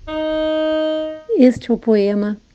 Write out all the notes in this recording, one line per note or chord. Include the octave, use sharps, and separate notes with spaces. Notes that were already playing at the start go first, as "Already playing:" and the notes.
D#4